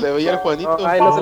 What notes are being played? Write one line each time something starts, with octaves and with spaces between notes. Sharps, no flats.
G#4 C#5 F#5
C5 D#5 A5 C#6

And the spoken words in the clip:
le veía el Juanito. No, ay, no, se